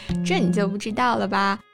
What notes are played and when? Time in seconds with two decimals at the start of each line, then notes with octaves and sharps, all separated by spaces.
0.09 F3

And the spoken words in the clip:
这你就不知道了吧？